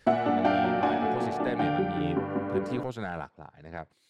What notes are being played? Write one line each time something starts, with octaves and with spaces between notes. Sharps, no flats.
A#2 E5 F#5
D4
D4 F5 G5
F#3
D4 F#5 G#5
A3
A#2
D4
D3 F5 G5
G3
D3
G2
G2
G3